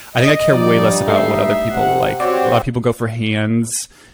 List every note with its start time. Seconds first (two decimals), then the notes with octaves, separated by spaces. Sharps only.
0.15 D#5
0.52 G2 F3 D#4 D5
1.08 A3 E5 C7
1.69 C3 F#5
2.20 C4 F#4 G4 C#5 D5